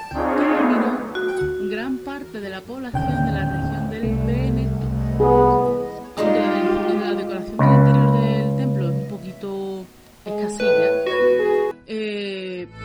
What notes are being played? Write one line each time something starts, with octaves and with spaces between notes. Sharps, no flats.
C4 D4 D#4 F4 G#4 C#5
A3 B3
F#4
D#2 A2 D3 C#4 G5 G6
C2 A3
C2
B3 G#4
G3 G#3 D#4 F4 G4
C#2
G#3
A2 B4
F#4 B4
G#4